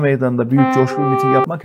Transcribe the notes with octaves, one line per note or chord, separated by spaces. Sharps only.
C4
G4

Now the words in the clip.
meydanında büyük coşkulu miting yapmak